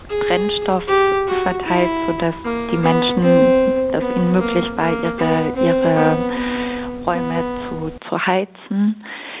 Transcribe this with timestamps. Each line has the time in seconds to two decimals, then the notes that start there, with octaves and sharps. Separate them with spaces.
0.09 G#4
0.87 G4
1.27 F#4
1.66 E4
2.44 A#3
2.83 B3
3.22 C4
4.00 B3
4.40 A#3
4.78 A#3
5.18 B3
5.56 C4
5.95 B3
6.35 B3
7.12 B3